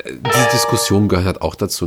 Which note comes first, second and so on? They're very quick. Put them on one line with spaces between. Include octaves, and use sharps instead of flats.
A#4 A4 D5 G#5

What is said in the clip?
diese Diskussion gehört halt auch dazu.